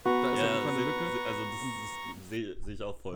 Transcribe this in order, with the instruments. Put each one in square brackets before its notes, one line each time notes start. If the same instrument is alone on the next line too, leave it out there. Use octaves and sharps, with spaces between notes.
[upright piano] B3 [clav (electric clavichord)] F#4 [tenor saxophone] B4 [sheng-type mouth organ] A#5 C#6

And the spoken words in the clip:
Da ist auf jeden Fall eine Lücke. seh- Also das, das sehe seh ich auch voll.